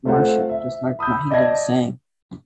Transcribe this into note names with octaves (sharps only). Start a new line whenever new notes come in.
A3 C4 F4 A4 C5 F#5
E5
B5 D#6 E6 G6
D5 D#5 A5 G#6 A#6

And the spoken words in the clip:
worship, just like Nahila was saying.